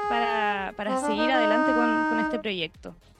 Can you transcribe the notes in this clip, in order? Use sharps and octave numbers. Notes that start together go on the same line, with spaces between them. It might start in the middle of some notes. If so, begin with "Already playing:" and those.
Already playing: G#4
C4
D4
D#4
D#4